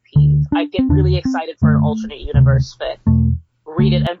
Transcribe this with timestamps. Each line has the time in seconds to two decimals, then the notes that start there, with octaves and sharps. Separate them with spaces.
0.16 D2 D3
0.52 D4
0.79 C4
0.89 E2 D3 D4
1.25 C4
1.62 F#2 D3 A3
2.34 D2 C3
3.07 E2 B2 A3
3.79 D2 D3 A3